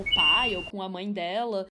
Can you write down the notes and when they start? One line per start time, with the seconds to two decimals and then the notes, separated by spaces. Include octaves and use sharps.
0.06 C#7
0.11 F#7
0.17 F7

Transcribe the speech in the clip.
o pai, ou com a mãe dela.